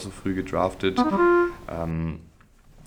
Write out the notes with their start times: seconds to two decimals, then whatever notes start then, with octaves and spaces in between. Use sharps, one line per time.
0.98 B3
1.04 D#4
1.11 G3
1.18 F4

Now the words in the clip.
so früh gedraftet. Ähm,